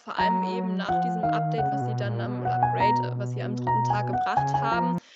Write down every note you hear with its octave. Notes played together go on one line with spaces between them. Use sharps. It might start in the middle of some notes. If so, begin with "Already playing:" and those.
F#3 A#5
F3 F#5
D#3 F5
C#3 F#5
C#3
B2
A#2
B2
F#5
G#5
A#5
A#5
G#5
F#5
C#3 G#5
G#5
F3 A#5